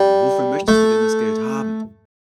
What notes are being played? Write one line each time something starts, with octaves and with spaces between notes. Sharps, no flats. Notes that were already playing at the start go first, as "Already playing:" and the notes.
Already playing: G3
A3